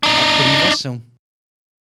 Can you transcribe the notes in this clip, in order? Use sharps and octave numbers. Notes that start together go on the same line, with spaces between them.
D4 D#4